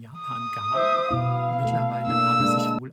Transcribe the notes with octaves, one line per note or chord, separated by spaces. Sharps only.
D#6
C5 E5
B2 B3 E4 F5
A3 A4
A#3 D4 E4 E6
G#3 A#3 D4